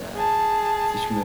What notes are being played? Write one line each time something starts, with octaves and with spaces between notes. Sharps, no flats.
G#4 A5